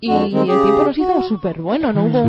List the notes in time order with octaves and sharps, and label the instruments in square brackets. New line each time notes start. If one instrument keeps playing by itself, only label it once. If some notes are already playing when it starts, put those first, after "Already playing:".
[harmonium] F2 D3 F#4
D#3 G#3 C4
C#3 G4 G#4
F#4